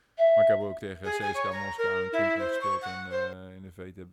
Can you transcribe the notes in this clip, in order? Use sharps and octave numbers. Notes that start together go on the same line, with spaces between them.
E5
G#4
G#5
C#5
A#5
A#4
E4
C5
C#6
F#5
C5